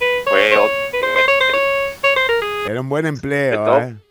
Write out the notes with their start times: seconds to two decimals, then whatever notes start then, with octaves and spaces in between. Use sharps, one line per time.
0.01 B4
0.26 C#5
0.52 C#5
0.93 B4
1.03 C5
1.15 C5
1.28 C#5
1.40 C5
1.53 C#5
2.04 C#5
2.16 C5
2.29 A#4
2.42 G#4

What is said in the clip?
fue otro nivel. Era un buen empleo, ¿eh?